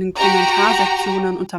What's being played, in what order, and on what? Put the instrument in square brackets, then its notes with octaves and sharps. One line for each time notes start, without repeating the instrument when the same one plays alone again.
[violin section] F#4 G4 A#5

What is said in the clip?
den Kommentarsektionen unter